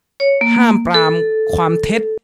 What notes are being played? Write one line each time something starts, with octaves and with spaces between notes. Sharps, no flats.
C#5
A#3
A4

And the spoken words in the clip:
ห้ามปรามความเท็จ